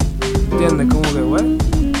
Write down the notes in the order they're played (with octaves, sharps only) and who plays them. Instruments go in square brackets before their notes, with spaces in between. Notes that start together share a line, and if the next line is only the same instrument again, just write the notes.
[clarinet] G4
[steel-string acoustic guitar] C3 D#3 G3 [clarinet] F4
[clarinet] F#4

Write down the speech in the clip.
¿Entiendes? Como que, bueno